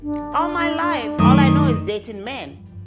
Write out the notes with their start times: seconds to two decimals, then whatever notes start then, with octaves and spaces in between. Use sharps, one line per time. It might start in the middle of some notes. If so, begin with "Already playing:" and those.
0.01 D4
1.19 F#2 D#3 A3 D#6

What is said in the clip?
all my life, all I know is dating men.